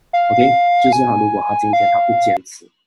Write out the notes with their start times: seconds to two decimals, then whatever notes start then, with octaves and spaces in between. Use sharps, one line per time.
0.13 F5
0.93 G#5
1.73 F5